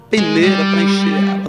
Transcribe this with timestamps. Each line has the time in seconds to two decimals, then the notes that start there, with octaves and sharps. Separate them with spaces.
0.18 G#3
0.43 G3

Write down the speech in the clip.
peneira para encher ela